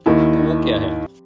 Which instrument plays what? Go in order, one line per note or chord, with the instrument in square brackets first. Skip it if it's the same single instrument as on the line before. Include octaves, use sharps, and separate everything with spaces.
[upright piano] D#2 D#3 E4